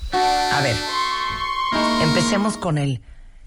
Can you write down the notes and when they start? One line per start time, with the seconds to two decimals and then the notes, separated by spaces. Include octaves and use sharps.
0.13 A3 D4 F#4
0.88 C6 C#6
1.72 G#3 A#3 D#4 E4 A#4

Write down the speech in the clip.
A ver, empecemos con el...